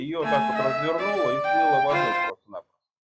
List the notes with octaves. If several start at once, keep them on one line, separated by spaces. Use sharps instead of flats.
A3 G#5
E5
D5
G5
F4 C5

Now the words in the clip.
ее так вот развернула и смыла водой просто-напросто.